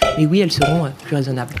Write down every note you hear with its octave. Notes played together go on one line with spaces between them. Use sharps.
E5
F5